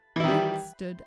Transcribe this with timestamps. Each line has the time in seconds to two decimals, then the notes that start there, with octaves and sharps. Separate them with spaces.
0.16 E3
0.20 E4
0.24 D#3
0.28 G3